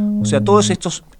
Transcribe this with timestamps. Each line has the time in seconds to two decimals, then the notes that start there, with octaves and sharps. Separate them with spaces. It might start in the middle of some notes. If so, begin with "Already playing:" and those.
Already playing: G#3
0.21 A2